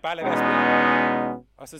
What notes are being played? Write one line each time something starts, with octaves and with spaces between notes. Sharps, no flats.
E2 B2 G#3 B3 C#4 D#4